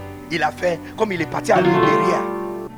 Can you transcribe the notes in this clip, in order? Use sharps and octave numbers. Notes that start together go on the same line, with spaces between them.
F#3
F4
A3
G3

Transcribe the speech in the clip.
il a fait comme il est parti à Libéria.